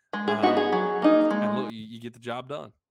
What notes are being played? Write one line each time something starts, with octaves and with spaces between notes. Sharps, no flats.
G#3
G#4
B3 D#4 F#4
G#4
F#3
A#3 D#4
G#3